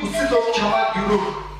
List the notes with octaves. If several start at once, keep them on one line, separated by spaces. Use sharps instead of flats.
E5
E5
A#5
A5
G5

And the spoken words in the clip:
үсэл бол чамайг ерөөх.